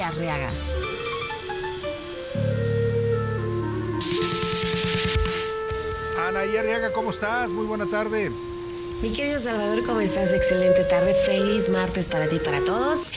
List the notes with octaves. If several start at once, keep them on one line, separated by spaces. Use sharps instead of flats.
A#4
C5
C5
F#4
A4
A#4
A4
A4
F#4
F4
D#4
F4
C5
C#5
C5
A#4
A#4
A4
F4
D#4
F#4
F4
D#4
F4
A4
A4
C5
C5
F#4
A4
F4
F4
F4
F4
D#4
C#5
C5
C#5
C#5
C#5
C5
A4
A#4
C5
A#4
A4
A#4
F#4
F4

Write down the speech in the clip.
Arriaga. Ana y Arriaga, ¿cómo estás? Muy buena tarde. Mi querido Salvador, ¿cómo estás? Excelente tarde, feliz martes para ti y para todos.